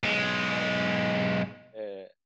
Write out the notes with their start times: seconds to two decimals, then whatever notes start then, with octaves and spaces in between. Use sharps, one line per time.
0.03 B1 G#3